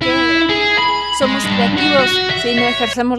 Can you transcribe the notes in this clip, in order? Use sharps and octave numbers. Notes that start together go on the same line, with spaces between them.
E4
G#4
B5
G#3
G2
F#4
F#4
E5
C#5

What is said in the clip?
que somos creativos si no ejercemos